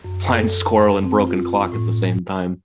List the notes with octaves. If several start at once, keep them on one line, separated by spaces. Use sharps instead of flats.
F#2
A4
A5
C4
F4
A2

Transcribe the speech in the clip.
blind squirrel and broken clock at the same time.